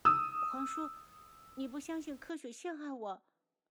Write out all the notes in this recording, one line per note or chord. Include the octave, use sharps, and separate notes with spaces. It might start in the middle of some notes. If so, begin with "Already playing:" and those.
D#6 E6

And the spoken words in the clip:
皇叔，你不相信柯雪陷害我？